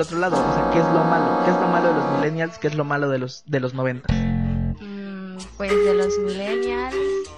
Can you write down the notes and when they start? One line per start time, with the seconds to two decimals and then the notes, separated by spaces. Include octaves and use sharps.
0.31 F3 F#3 A#3 B3 C#4 D#4
4.09 F1 A3
5.69 G#4
6.47 G4
6.92 G4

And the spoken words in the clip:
otro lado. O sea, ¿qué es lo malo? ¿Qué es lo malo de los millennials? ¿Qué es lo malo de los, de los noventas? Mm, pues de los millennials,